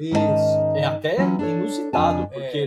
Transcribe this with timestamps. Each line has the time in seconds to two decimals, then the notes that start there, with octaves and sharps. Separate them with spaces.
0.11 G#2 D#3 C#4 A4 D#5 A5
1.17 E3 F#3 C#4 F4
1.39 D4 A4 C#5
1.93 F2 C#3 D4 F4 G#5 A5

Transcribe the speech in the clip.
Isso. É até inusitado, porque é.